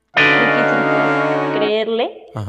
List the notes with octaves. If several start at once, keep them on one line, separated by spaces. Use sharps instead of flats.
D3 C#4 D#4 F#4 B4 D5 D#5 F5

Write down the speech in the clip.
difícil, pues, creerle,